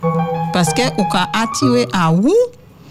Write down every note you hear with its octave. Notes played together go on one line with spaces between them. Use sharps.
E3 C#6
E3
G5
E3
G#5
D#3 G5
D#3
G#5
C#6
D6
B2 D#6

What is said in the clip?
Parce que ou ka attirer à vous